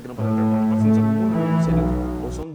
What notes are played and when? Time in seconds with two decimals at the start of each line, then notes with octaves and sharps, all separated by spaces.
0.16 A2
0.79 A3
1.30 E3
1.65 B1